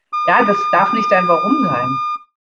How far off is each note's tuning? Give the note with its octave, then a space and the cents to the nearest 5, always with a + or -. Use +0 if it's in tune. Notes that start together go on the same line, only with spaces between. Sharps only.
D#6 -45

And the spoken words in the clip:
Ja, das darf nicht dein Warum sein